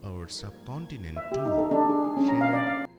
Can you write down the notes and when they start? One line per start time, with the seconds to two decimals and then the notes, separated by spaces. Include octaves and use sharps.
1.16 E5
1.32 G4
1.45 D#4
1.58 A4
1.71 D4
1.90 G#4
2.05 G#4
2.17 C#4
2.28 A#5
2.41 F5
2.53 D5
2.67 F5